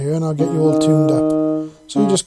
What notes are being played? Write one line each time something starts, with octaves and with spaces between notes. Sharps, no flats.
C#3
D#3
C#3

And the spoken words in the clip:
here and I'll get you all tuned up. So you just